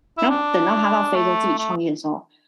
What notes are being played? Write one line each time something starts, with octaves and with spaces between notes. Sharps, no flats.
E4
D4
A3
A3